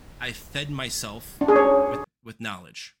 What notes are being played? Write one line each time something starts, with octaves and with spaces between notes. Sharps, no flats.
D4
G#4
C#5